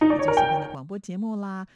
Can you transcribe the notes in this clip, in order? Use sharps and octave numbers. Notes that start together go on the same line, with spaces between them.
D#4
D5
C#5
A#4
G5